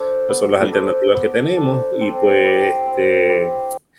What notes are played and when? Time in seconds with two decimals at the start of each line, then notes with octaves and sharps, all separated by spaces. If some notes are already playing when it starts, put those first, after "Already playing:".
Already playing: D4 A4 C5
0.29 B3
0.72 D4 A4 C5
1.14 B3
1.57 D4 A4 C5
2.01 C4
2.43 E4 G4
2.86 C4
3.29 E4 G4